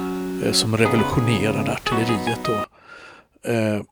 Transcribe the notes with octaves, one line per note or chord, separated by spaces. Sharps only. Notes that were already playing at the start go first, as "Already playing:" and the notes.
Already playing: F#3 C#4
C#3 B3 D#4 G#4
B4
G#4
G#4
F#3 B3 D#4 F#4
G#4
G#5
D#5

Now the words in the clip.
eh, som revolutionerade artilleriet då.